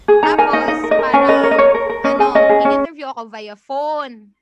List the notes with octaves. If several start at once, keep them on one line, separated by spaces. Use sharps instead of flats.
G#4
D#4 A#5
A#4 G#5
D#4 D#5
D#4 D#5
A#4
D#5
A#4
C#4 G#5
A#4 D#5
A#4 C#5
D#5
A#4 C#5
A#4
A#4
C#4 D#5
G#4 G#5
C#4 D#5
G#4
C#4